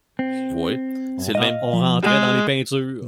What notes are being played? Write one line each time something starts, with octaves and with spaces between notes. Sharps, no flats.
C4
D#5 F5
F3
G#3 G4 G#4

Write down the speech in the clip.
Ouais. ouais. on, C'est le ren- même. on rentrait dans les peintures.